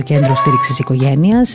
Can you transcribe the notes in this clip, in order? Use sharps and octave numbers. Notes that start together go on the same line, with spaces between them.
C#5
E5
A#5
C#6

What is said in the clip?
Κέντρο Στήριξης Οικογένειας.